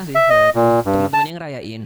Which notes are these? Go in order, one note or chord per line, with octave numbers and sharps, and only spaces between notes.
E5
D#5
A#2
G2
A5